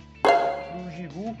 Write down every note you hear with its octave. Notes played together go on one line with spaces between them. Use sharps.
G#4 C#5 F5